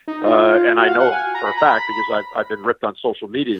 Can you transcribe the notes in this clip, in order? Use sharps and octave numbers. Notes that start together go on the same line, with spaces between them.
D#4
F4
F#4
F5
F#5
G#5
A#5
B5
A#5
B5